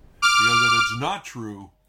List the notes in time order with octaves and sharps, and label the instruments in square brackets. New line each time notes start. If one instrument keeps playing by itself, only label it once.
[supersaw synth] D6 F6